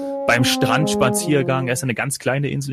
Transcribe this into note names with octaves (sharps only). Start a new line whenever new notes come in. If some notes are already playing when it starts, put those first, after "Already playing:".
Already playing: C#4
C4
G#3
F3